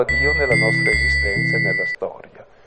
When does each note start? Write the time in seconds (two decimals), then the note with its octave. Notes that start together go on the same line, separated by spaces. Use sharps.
0.09 C#2 B6
0.50 C3 E3 C7
0.86 C7
0.93 C#2 B6
1.36 C3 E3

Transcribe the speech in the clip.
a Dio nella nostra esistenza e nella storia